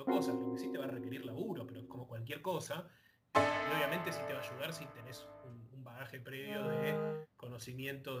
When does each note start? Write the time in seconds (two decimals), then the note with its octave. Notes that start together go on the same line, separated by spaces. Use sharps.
0.07 C4 C#4 F4 F#4 A#4 C6
3.35 G#1 D4 A4 E5 G#5 C6
6.40 G#3
6.64 D#3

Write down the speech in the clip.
de cosas. Lo que sí te va a requerir laburo, pero como cualquier cosa. y obviamente sí te va a ayudar si tenés un bagaje previo de conocimiento